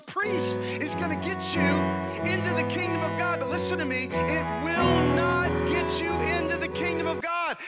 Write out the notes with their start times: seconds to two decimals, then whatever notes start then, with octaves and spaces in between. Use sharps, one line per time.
0.22 G#2 F#3 B3
0.87 F#2 E3 G#4
1.19 F#4
1.52 F#2 E3
2.16 G#2 E3
2.48 B3
2.81 G#2 E3 F#4
3.13 B4
3.45 F#2 F#3
4.11 E2 E3 B4
4.43 G#4
4.75 E2 B2 F#3 F#4
5.08 C#4
5.41 E2 C#3 F#3
5.73 E4
6.05 E2 C#3 F#3 G#4
6.38 C#5
6.70 F#2 C#3 F#3 B4